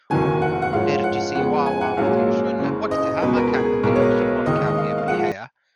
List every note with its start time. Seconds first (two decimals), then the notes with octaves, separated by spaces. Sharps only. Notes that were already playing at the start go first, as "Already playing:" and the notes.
0.10 F1 D#2 D#3 F#3 G#5
0.42 F#5
0.62 F#5
0.72 G#2 F3 G#3 C#4 F5
1.04 F#5
1.35 F2 C#3 G#3 B3 F#5
1.66 G#5
1.81 F#5
1.97 A#1 G#2 F#3 A#3 C#4 F5
2.59 F#1 F#2 C#3
2.91 D#5
3.22 C#2 B2 F#3 B4
3.37 A#4
3.53 G#4
3.83 B1 B2 G#3 A#4
3.96 C#5
4.00 B4
4.46 D#2 D#3 G#3 D#5
4.67 D#5
4.78 F5
4.98 F5
5.08 F3 G#3 F#5